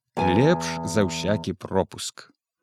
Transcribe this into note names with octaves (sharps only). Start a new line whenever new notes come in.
E2 G#5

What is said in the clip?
лепш за ўсякі пропуск.